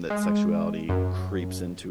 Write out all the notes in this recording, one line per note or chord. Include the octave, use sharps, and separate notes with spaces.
G#3
F#2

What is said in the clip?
that sexuality creeps into